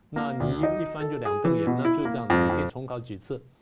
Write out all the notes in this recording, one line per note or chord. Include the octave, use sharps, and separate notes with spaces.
A#3
D2
D#4
A4
G#4
E3
B2
E4
A#3
F2
F2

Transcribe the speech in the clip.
那你一一翻就两瞪眼，那就是这样，你可以重考几次，